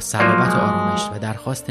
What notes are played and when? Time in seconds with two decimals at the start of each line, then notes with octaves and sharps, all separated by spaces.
0.19 F3 F#3 A#3 F4 D5
0.44 G#3